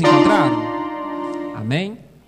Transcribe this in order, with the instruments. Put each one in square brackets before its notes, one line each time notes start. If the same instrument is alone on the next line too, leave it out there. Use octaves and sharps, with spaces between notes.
[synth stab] D4 D#4 F4 D5 A#5 C6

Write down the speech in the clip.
encontraram? Amém?